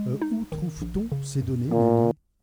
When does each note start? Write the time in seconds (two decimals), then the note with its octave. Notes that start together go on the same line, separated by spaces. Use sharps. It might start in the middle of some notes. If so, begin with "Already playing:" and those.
Already playing: G#3
0.22 D#4
0.52 D#3
0.82 A#1
1.12 C#3
1.41 F#2
1.71 A#2 A#3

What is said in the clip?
où trouve-t-on ces données, Nelly?